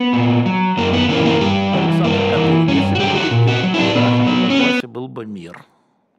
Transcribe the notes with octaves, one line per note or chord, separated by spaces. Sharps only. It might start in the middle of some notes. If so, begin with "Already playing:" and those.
Already playing: B3
A#2
F#3
F#2 A#3
B3
C#3 E3 A#3
A#3
G2 G3
E3
G2 A#3
E3
G2 C#4
F#4
D3 F#3 G4
F#4
A#2
F#4
F#3
E4
D4
A#2 B3
F#3
C#4
B3